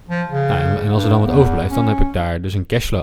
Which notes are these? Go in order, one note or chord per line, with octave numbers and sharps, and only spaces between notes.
F3
C#3
G2
E2
C#4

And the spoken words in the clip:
Ja, en, en als er dan wat overblijft, dan heb ik daar dus een cashflow